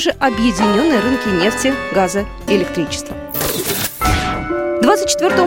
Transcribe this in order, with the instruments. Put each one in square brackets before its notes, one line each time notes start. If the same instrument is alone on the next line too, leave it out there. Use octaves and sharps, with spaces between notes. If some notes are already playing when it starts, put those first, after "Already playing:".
[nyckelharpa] G4 C5
[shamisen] C#4 A4 A#5 [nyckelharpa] G#4 D#5
[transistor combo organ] B3 [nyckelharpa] G#4 A5
[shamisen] G3 G#3 D4
[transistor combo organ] C#5
[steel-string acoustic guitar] C#4 D4
D3
[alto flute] D#4 [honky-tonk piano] F#5 C7 [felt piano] E6
[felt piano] F4 [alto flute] D5
[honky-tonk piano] F#2 G3 C4 [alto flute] D5 [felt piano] F6 A#6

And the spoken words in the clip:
же, объединенные рынки нефти, газа и электричества. 24